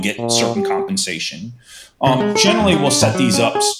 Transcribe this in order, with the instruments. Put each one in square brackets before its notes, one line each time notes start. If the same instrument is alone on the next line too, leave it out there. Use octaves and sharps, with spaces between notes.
[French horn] A#2
G4
[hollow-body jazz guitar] C#3
G#3
A4
F4
F2
G3
D4
A2
F#3
C#4
G#4